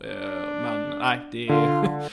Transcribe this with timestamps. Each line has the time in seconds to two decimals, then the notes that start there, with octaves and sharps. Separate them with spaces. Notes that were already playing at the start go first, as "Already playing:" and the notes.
0.10 D4
1.49 D3 F4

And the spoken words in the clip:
Eh, men nej, det,